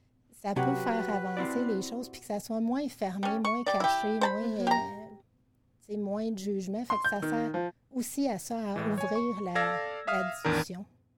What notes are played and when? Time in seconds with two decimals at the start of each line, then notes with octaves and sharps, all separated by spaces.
0.56 C3 F#3 F#4 G4 B4 F#5
1.37 C4 E4 D5
3.23 G3 C#4
3.45 C#6
3.66 G3 D5
3.80 E4 G4
4.21 C5 A5 B5
4.67 G4 A#5
6.90 C6
7.05 G6
7.22 D#3
7.54 F3
8.76 A2 E3
8.98 C#5 G#5
9.16 C#6
9.55 A4 D5 F5 E6 G#6 A#6
10.07 E5 F5 D#6 F6
10.45 A1 E2 D#3 D4 A#4